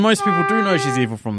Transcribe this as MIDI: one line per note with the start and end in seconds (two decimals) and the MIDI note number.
0.19 1.05 67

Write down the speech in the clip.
most people do know she's evil from